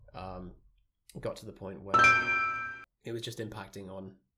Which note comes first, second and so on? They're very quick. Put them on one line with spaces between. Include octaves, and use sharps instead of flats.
E6 G6 D7